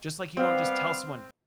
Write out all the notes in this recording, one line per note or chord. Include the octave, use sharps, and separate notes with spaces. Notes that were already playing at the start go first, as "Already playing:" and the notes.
G3 B3 C4 F5